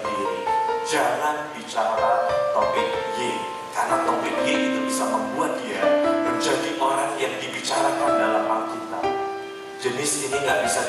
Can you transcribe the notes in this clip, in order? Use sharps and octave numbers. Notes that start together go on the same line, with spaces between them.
C5 C6
C6
A#4 A#5
A4 A5
A#4 A#5
C5 C6
D5 D6
C5 C6
A#4 A#5
A4 A5
E4 E5
A#3 A#4
A#3 A#4
D5
C4 C5
C4 C5
D4 D5
E4 E5
E4 E5
E4 E5
D5
E4 E5
G4 G5
F5 F6
G5 G6
F5 F6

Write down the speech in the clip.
diri. Jangan bicara topik Y karena topik Y itu bisa membuat dia menjadi orang yang dibicarakan dalam Alkitab. Jenis ini nggak bisa